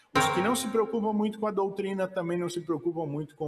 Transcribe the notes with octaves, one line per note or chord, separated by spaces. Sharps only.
C4 A#4 C#5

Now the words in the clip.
Os que não se preocupam muito com a doutrina também não se preocupam muito com